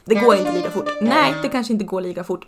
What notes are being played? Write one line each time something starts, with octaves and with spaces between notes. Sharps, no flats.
G3
D4
F4
D4
D5
C3
D#3